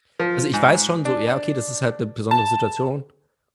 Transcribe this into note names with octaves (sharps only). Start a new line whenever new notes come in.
F3
G#2
D4
A5